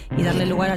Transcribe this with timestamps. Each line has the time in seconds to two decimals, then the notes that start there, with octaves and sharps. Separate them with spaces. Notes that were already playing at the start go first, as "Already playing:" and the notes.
0.11 D2 C3
0.53 C#3 F#3 G#3